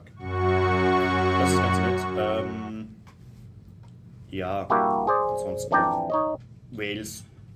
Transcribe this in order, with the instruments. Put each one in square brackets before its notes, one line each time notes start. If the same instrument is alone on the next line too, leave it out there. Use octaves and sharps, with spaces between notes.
[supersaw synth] F#2 F#4 C#6
[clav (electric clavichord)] G3 A#3 D4 E4 F#4 G4
G#4 C5 D5
F2 E3 D4 D5 G5 A#5
D#4 C#5 D#5